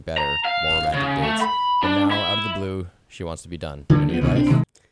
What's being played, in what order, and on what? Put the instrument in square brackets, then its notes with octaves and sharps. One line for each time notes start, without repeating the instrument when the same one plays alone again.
[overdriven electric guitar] A#5
F5
C#3
A3
B5
D4
E4
[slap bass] D2 D3
F3 B3
C#2 B2 D3 E3
B1 C4 D4
B2 D#3 G#3